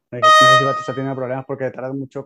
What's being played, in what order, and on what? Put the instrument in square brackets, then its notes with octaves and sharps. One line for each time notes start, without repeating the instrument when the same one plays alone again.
[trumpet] D#5